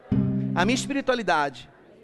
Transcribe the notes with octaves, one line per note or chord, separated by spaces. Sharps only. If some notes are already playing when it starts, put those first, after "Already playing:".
C3 G3 G#3